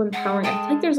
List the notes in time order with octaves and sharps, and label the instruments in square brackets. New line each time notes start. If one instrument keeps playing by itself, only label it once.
[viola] G#3 [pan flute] F#5
[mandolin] A4 A5 D#6 [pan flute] G5